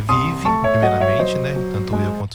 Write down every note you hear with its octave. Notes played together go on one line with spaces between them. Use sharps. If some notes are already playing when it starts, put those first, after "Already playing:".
C2 C6 D#6
A3 A5 C#6
C#5 E5
F#3 D#5 F#5
C#5 E5
F#3 C5 D#5
F#3
G#3